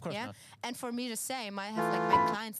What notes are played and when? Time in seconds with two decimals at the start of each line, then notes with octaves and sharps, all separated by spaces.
1.77 E3 A3 F4
2.13 B5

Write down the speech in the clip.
course yeah? not. And for me the same, I have like my clients,